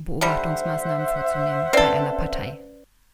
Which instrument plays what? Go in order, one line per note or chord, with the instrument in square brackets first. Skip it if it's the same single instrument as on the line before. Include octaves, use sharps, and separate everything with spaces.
[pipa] D3 G3 [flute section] C5 E5 F#5
[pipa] C4 A4 [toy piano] C#4 B4 D5